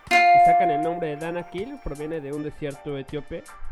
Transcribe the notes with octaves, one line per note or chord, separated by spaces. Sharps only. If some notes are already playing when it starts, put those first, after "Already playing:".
F4 F5